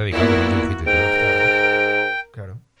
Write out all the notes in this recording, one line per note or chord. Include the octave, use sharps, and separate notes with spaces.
A#2 A#3 B3 E4 F#4
G#2 A#4 G5 D7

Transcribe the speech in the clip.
dedicado con un dibujito y todo. Claro, claro.